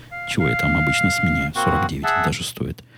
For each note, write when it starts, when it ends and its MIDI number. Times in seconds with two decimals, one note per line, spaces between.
0.11 0.33 77
0.39 1.47 77
1.55 1.86 58
1.55 1.86 60
1.55 1.86 66
1.55 1.86 78
2.04 2.27 68
2.04 2.27 76
2.04 2.27 78
2.04 2.27 81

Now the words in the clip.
чего я там обычно сменяю, 49 это даже стоит.